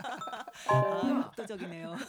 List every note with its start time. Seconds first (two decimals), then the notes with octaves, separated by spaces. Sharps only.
0.21 E6
0.69 C3 G4 D#5 G#5 A#5 C6
0.82 G4 D5
1.03 B3 C#4 D4